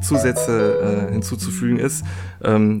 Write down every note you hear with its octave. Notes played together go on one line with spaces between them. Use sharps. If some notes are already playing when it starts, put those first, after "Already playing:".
Already playing: F#2
C#5 E5
D#3
B4 D#5
D#3
G#4 B4
F#3
F#2
F#3
D#3
F#2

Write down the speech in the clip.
Zusätze äh, hinzuzufügen, ist, ähm,